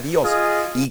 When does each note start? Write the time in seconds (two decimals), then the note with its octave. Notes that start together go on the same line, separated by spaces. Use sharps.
0.24 F4 G#4 D#5